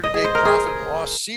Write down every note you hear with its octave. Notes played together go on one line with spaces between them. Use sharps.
D#5
G#4
C5
A#4
G#4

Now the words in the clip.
to date profit and loss, see